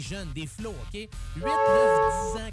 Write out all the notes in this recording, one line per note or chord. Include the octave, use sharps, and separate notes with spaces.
A4 C#5